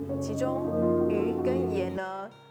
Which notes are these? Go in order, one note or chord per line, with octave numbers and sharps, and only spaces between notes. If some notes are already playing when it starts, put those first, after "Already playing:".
Already playing: F#2 C#3 A3
C#5
D#4
F4
F#2 F3 A#3 D#4
F4
F#4
A4
F#2 F3 A3 F#4